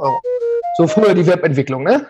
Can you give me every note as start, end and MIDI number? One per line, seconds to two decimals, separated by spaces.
0.04 0.18 82
0.24 0.40 71
0.40 0.59 70
0.63 0.86 77
0.87 1.11 75